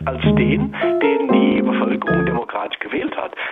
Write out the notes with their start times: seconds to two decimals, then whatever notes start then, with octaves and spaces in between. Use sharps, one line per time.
0.01 D#2
0.24 D#2 D3 G#3
0.81 F4 E5
1.02 A4 A#4
1.29 G#3 A#3 C4 F#4 C5
2.07 D2 F3 A4 D#6 G#6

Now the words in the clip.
als den, den die Bevölkerung demokratisch gewählt hat.